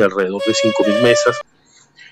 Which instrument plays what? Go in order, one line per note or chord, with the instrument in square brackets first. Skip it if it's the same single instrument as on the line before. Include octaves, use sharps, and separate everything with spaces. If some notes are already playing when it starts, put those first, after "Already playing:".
[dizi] C#5
D#5
D5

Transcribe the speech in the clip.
alrededor de 5.000 mesas